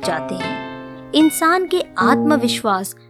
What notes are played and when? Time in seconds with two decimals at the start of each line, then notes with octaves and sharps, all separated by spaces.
0.03 C3
0.40 A4 C5
1.20 F#5
2.01 A#2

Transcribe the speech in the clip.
जाते हैं। इंसान के आत्मविश्वास